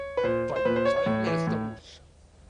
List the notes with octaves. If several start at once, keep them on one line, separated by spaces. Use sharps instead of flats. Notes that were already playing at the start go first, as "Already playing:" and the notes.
Already playing: C#5
B4
A#2 C5
C5
A#2 B4
C5
C#5
C#5
A2
E3
A2